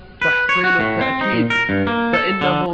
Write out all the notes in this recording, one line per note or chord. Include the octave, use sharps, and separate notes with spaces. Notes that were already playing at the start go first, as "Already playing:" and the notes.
B4
C#5
F#4
A2
C4
D#4
A#2
A#4
G2
A#3
A4
D3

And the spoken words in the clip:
تحصيل التأكيد فإنه